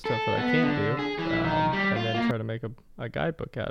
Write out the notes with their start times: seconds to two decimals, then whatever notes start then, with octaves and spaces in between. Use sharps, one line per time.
0.05 A4
0.38 B3
0.63 D3
0.99 G#4
1.19 E3
1.44 D#3
1.73 G3
1.96 F4
2.14 A#3